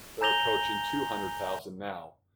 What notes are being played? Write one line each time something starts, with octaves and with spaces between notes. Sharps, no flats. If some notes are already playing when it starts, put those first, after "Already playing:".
G#5 A#5 G6 A#6 F7 G7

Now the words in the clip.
They're approaching 200,000 now.